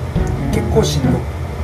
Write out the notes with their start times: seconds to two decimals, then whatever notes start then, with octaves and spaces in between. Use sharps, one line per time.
0.15 G1 D#3 F#3
0.38 A#1 C#3
0.52 E2 A#2 G#3
0.74 D3
1.04 D#3 F3 B3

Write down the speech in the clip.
結構しんどくっ